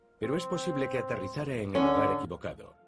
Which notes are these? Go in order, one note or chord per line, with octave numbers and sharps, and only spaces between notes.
C4
D3 C#4